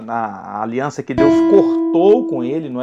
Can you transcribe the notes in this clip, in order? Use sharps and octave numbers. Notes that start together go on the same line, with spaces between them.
E4 F4